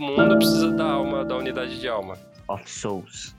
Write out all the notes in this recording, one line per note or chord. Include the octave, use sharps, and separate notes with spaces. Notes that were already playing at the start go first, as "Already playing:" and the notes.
D2 E3 D5 F6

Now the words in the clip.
mundo precisa da alma, da unidade de alma. Of Souls.